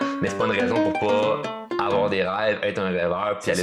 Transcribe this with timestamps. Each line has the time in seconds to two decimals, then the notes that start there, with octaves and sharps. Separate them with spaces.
0.01 C#4
0.27 G2
0.40 B4
0.59 B3
0.76 D#4
0.95 G5
1.09 A#3
1.23 D3
1.44 A3
1.71 F4
1.90 D#2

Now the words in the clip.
mais c'est pas une raison pour pas avoir des rêves, être un rêveur, puis aller